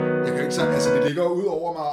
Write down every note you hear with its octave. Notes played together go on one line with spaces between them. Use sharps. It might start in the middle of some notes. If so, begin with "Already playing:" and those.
Already playing: D#3 F#3 B3 B4
D#3 A#3 B4
C#5
B4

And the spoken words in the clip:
jeg kan jo ikke samle, altså det ligger ud over mig.